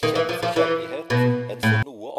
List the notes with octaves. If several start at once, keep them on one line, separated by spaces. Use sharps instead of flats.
D#3
E3
F3
F3
E3
B2
A2